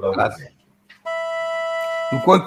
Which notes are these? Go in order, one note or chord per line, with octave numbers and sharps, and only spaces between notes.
E5 B5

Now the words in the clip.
dar um exemplo. Enquanto o